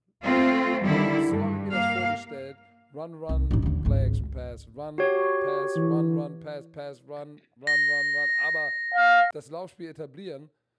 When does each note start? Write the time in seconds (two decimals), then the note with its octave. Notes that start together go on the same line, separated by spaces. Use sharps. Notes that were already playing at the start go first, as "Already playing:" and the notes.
0.23 A3 C4 F4
0.84 D3 D#3 G3 E4
1.30 G2
1.72 A#3 F5
3.29 C2
3.51 A1 D#4
3.63 D#2 D3
3.85 G#1 C#2
4.98 F#4 G4 C#5
5.76 E3
7.67 A#6
8.94 F5